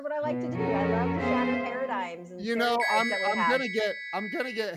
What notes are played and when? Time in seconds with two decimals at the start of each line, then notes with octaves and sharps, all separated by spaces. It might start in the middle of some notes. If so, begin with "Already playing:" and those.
0.22 B2
0.54 F2 C#4 F#4 A4 A#4
1.17 B3 G#4 C5 E5 F5
1.60 B3
2.80 G#6 B6 C#7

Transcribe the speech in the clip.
of what I like to do. I love to shatter paradigms and You know, I'm I'm have. gonna get I'm gonna get